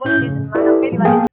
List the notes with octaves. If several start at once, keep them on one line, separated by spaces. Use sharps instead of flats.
A2 C#4 E4 G6
F2 A2 C#3
E4 G4 A4 B4 D5
A2 F3 G3 G#3
A#3 B3 G#4 F5 G5 A5